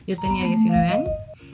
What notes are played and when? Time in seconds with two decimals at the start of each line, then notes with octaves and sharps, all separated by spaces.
0.18 A#5
0.30 B3
0.45 A3
0.69 F5
0.90 D#5